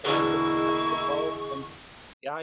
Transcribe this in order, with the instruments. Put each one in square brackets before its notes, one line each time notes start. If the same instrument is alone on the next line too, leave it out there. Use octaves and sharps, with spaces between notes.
[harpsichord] E2 B2 D3 [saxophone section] A#3 E4 [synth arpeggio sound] G#4 D#5 [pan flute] C#6